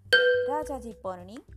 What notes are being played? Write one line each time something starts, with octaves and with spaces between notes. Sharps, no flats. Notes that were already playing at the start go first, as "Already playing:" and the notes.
B4 G6 G7